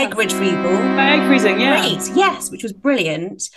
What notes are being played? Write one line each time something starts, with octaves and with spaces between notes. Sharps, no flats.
G3 C4 D#4 E4 F#4